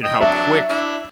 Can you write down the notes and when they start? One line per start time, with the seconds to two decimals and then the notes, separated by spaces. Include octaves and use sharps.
0.04 D#5 G5
0.20 F#3 D4 E5 A5
0.69 D4 E4